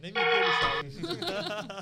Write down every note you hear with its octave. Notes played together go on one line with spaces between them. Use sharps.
A#4 F#5 G#5 C#6
B5 C#6 D#6 A6